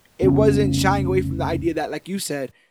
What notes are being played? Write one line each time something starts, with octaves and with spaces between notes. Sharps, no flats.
F1 C2 C#3 B3